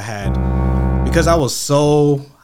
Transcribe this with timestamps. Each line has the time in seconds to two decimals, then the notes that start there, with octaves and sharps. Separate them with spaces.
0.21 C2 F#3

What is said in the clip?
had because I was so